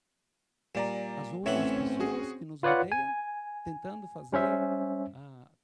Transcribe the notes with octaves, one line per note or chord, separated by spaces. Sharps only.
A#2 G3 D5 A#5
A2 E3 C4 C#4 C#5 E5 F#5
F#4 G#4
F4 B4 C#5 D5 F5 F#5
G#5
G3 C#4 C5 E5